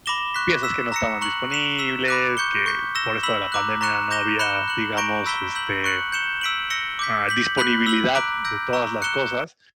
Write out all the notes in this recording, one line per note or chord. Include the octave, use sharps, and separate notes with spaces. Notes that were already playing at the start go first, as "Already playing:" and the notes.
B5 D6 A#6 E7 G7
C#6 F#6 B6
E6 B6 E7
A#5 E6 A#6 C#7
A#5 C#6 F#6 C#7 F#7
F#6 B6 E7
E6 B6 E7
B5 D6 F#6
C#6 G6 C#7 G7
C#6 G6 B6
E6 A#6 E7 G7
B5 E6 B6 F#7
A#5 D6 F#6
A#5 C#6 F#6 C#7 E7
D6 G6 A#6 E7 G7
B5 F#6 C#7 E7 G7
F#6 C#7 F#7
A#5 C#6 G6 A#6 D7
B5 E6 B6 E7 G7
E6 G6 B6 F#7
C#6 F#6 C#7 F#7
G6 C#7 E7 G7
E6 B6 D7 F#7
E6 A#6 C#7 G7
D6 G6 B6
G6 B6 F#7
B5 F#6 B6 F#7
E6 B6 F#7
A#5 D6 F#6 B6 D7
E6 G6 A#6 D7
A#5 C#6 E6
F#6 C#7 E7 G7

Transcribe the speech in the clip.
piezas que no estaban disponibles, que por esto de la pandemia no había, digamos, este, ah, disponibilidad de todas las cosas.